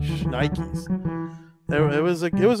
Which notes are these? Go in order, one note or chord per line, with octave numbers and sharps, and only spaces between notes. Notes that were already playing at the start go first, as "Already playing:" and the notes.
Already playing: D2 D3
E3
F#3
E3
D3
F#3
E3
E3
F#3
E3
E3
D3
E3
C3 G3